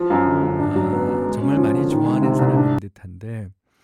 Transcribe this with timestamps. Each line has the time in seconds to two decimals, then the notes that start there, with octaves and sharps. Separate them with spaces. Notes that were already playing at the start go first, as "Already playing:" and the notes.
Already playing: F3
0.10 F#2
0.26 D3
0.43 F#2
0.59 D4
0.75 F#3
0.92 B3
1.08 F#3
1.24 G#3
1.41 C#4
1.57 F3
1.73 D3
1.90 D#3
2.06 G#3
2.22 C3
2.38 C2
2.55 D4